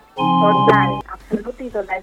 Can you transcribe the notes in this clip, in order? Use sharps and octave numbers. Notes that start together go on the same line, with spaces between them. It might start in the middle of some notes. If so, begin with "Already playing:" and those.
C#3 F3 C4 D#4 G#5 C6
C3 G3 C#4